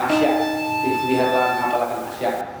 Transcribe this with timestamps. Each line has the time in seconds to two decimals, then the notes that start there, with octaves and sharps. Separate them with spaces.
0.10 D#4 A5